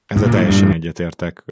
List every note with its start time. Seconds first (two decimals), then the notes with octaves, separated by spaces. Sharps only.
0.16 A2 A3
0.26 A#2 A#3
0.36 A2 A3
0.45 G2 G3